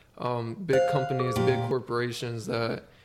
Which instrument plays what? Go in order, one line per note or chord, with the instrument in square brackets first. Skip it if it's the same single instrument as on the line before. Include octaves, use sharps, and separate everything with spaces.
[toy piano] C5 [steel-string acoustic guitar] F5
[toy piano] G#4
[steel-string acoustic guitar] A#2 G4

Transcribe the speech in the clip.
um, big companies, big corporations that